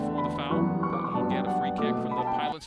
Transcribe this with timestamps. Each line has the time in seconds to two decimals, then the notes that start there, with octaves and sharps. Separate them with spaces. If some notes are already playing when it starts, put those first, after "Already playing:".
Already playing: E2 D3 A3 G5
0.18 B5
0.50 F#2 E3 G3 B3 C#6
0.83 C#6
0.93 D6
1.04 C#6
1.14 G2 F#3 B3 A5
1.31 G5
1.47 F#5
1.78 B2 A3 D6
2.11 B5
2.18 A5
2.27 G5
2.35 F#5